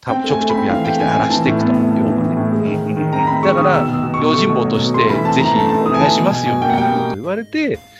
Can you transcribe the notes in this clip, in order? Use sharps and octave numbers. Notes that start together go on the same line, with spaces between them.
C4 G5
A3
G#5
A3
B5
C4
E3 F5
A3 G5
E3 G#5
C4 G#5
E3 A5
A2
B3
A2
B3
E3
A2
A2
G#3
D#3
D#3
D#3
C4 A#5
C4 B5
G#3 C#6
D#3 D#6
B2 E6
B2
E6
B2
C#6
B2
A3 C#6
B2
F#3
B2
A3 C6
E3 B5
C4 A5
E3 A#5
A3 A5
A3 A5
E3 D#6
G#5
E3 A5
B2
B2 G#5
B2 G#5
A#3 G5
F#5
G3 G5
A#3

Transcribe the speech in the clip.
ちょくちょくやってきて荒らしていくと、要はね。うんうんうん。だから、用心棒としてぜひお願いしますよみたいなこと言われて、